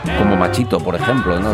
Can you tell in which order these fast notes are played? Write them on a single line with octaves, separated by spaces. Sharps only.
D#4 F#4 C4 F4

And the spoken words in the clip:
como Machito, por ejemplo, ¿no?